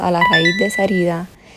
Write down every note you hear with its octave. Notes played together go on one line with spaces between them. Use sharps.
B5
A6
B6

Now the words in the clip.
a la raíz de esa herida